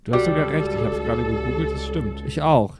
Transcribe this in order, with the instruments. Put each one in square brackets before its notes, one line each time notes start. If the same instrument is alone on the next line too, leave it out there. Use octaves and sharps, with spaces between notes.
[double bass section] C#2 [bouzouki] G3 [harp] F#4 [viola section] A4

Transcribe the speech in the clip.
Du hast sogar recht, ich habe es gerade gegoogelt, es stimmt. Ich auch.